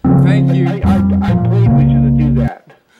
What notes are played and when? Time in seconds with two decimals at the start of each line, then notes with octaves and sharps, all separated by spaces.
0.04 C#3 F3 C4
0.83 F2 G3
1.28 A#2 F3
1.66 C2 C#3 A#3